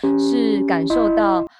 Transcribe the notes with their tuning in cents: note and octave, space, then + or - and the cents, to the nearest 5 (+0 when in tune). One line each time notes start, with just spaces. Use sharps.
C#4 +15 G4 +5
E4 +10 D#5 +0 C6 +0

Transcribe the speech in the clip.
是感受到